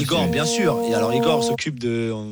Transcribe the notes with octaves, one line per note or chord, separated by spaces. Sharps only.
A#3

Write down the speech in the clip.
Igor, aussi. bien sûr. Et alors Igor s'occupe de,